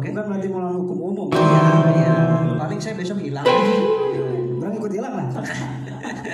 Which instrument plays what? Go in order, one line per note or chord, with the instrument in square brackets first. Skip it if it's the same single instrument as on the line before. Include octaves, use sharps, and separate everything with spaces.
[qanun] D#3 G3 F#4 [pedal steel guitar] E3 C5
[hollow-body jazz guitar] A4 B4 C5 D#5 G5 G#5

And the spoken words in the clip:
oke bukan berarti melawan hukum umum ya. iya iya paling saya besok hilang nih Orang ikut hilang lah.